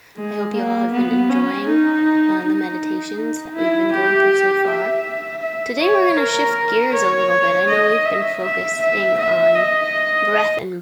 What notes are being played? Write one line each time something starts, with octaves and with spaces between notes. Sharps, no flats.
G#3
A#3
B3
C#4
D#4
D#4
D#4
E4
G4
E5
E5
C#5
A#4
C#5
D#5
E5
E5
E5
E5
D#5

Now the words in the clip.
I hope you all have been enjoying uh, the meditations that we've been going through so far. Today, we're going to shift gears a little bit. I know we've been focusing on breath and